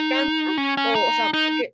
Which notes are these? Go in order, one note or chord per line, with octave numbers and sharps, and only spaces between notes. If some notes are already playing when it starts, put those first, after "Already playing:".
Already playing: D#4
C#4
C#4
D#4
D#4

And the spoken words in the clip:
canta, o, o sea, porque